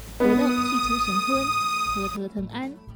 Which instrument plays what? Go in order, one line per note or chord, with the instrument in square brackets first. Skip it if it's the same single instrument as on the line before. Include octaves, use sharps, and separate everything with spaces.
[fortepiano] B3 [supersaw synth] D#6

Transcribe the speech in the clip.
龟鹿萃取成分，核桃藤胺、